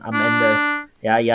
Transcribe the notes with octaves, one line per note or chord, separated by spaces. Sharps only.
D4